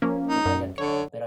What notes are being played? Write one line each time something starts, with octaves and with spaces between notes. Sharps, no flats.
F3 A#3 C#4
D#4
F#2
D3 C#5